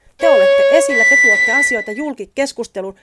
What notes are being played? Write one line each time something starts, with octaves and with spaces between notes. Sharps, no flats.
C#5
B6